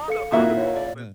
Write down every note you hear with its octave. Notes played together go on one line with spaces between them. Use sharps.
A4 F5 C#7
A#2 A#3 D#4 E4 F#4 E5
C#5 F5
D5